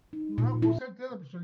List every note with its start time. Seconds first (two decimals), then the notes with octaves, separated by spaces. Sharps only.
0.13 D#4
0.38 A#2
0.62 E4